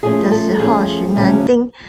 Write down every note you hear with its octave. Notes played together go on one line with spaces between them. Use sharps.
F2 F3 A3 C#4 G#4
A4
F2 F3 A3 C#4 G#4
D2 C#3 F#3 C#4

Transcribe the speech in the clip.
的时候寻南丁。